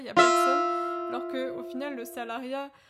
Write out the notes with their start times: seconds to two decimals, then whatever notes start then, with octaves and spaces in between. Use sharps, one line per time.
0.17 F4 E5